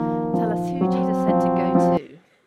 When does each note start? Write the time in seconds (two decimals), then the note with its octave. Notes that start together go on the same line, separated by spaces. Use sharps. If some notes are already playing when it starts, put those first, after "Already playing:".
Already playing: D#3 F3 A#3
0.34 F3
0.81 F#3 C4
1.28 F3
1.75 F3